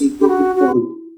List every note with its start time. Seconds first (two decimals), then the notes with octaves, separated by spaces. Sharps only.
0.20 G4
0.28 F#4
0.56 F#4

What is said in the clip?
un poco por,